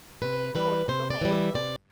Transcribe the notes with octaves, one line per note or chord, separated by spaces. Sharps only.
C3 B4
E3 G3 B4
C3 C5
D5
E3 G3
E5
C3 D5